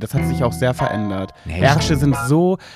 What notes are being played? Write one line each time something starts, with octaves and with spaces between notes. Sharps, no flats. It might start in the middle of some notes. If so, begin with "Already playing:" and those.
E2 C3 E3 F#3 F#5 C7
D#5 F5 F#5 A#5 C6 G#6
F2 A#2 D3 D#3
G1 E2 A4 E5 A5 C#7
B4 C#5 F5 G#5 D#6 F6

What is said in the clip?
Das hat sich auch sehr verändert. Nee, Ärsche sind so,